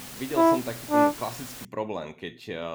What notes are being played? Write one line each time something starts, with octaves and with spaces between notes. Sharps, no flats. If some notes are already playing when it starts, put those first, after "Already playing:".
E4
D4